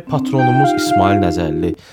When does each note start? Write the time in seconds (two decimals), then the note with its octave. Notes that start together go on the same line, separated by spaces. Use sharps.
0.07 C4
0.18 D4
0.29 D#4
0.38 F4 G5
0.64 D#4 G4 F5
0.90 F4 G#4 F5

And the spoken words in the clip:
patronumuz İsmail Nəzərli